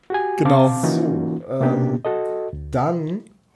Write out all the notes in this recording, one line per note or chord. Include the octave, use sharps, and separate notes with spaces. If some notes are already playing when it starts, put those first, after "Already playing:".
F#4 G4 G#5
C3 C4 F5 A5 D6
E3 A#3 C#4 D#4 F4 F#4
C3 A#3 B3 C#4 D4 G4
F#4 A4 D#5
D2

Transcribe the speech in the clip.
genau. So, ähm, dann